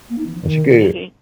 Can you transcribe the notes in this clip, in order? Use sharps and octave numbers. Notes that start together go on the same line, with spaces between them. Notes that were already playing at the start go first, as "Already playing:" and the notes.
A#3
D#4
E3
F3
D#3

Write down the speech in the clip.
Así que, Sí, sí.